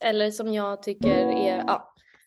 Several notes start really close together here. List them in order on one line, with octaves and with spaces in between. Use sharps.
A#3 C#5 B3 C#4 E4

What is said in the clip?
Eller som jag tycker är, ja,